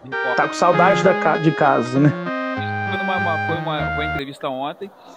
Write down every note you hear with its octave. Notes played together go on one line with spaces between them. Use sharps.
G4 A#4
D#4
F3 G#4
G#3 G#4
G#4
D#4
F3 C#5
C4 D#5
G#2 G5
G3
G#2
D#3
D#2 F5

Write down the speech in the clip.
Record. Tá com saudade da, de casa, né? Isso foi, numa, uma, foi, uma, foi uma entrevista ontem